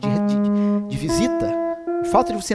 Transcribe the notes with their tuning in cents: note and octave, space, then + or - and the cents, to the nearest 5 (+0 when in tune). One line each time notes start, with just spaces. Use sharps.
G#3 -20
E4 +25
F4 -20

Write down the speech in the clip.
de, de, de visita, o fato de você